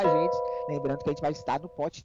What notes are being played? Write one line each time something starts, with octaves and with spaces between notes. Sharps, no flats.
B4 C5 D#5 F5 B5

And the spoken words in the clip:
a gente. Lembrando que a gente vai estar no pote